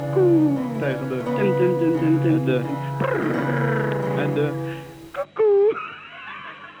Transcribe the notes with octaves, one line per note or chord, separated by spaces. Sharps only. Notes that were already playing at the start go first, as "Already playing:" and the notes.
Already playing: C#3 E3 D4
C#3 E3
E4
D4
C#4
A3
C#3 E3 B3
C#3 E3
C#3
E3
A3
C#3 E3 B3
C#3 E3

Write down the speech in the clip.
Tegen de... Tum, tum, tum, tum, tum, En de... tum. En de... Koekoe.